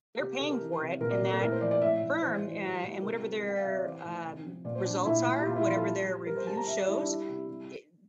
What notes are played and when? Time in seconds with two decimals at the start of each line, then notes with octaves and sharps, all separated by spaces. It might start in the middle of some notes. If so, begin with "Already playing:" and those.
0.19 C3 G4
0.40 C3 A4
0.50 A#4
0.60 E3
0.80 C3
1.00 A#2 A#4
1.10 D5
1.21 A#2
1.31 A4
1.41 A2 A#4
1.51 C5
1.61 F3 D5
1.71 D5
1.81 A2 E5
2.02 A2
2.22 E3 C5
2.42 E3
2.62 G3
2.83 A2
3.03 C3 A#4
3.23 G3
3.44 G3
3.49 G5
3.57 F5
3.64 C3 E5
3.75 D5
3.84 E3 C5
4.04 A2
4.25 C3
4.45 F3
4.65 A#2 D5
4.75 C5
4.85 A#2 D4
4.95 D4
5.05 A#2 E4
5.26 A#2
5.40 G4
5.45 A#2 F4
5.56 E4
5.66 F3 F4
5.76 A4
5.86 G3
6.06 G3
6.26 G3 A#4
6.37 C5
6.47 G3 A5
6.57 A#5
6.67 G3 E5
6.77 D5
6.87 G3 E4
6.97 D4
7.07 G3 E4
7.28 C3
7.48 G3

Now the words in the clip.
They're paying for it, and that firm uh, and whatever their um, results are, whatever their review shows, it,